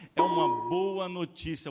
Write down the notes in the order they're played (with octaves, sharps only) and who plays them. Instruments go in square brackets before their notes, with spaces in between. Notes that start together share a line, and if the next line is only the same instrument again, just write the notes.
[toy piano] F4